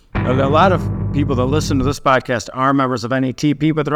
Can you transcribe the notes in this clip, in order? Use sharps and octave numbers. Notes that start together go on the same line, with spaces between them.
G#1 G2 B2 E3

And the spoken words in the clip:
A lot of people that listen to this podcast are members of NATP, but they're